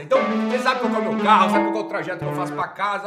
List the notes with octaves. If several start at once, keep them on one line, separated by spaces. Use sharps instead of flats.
A3 C#4 G#4 D5 F#5
G#3
A3
B3
A3
A3
G#3
E4 A4 D5 F#5 A5
D3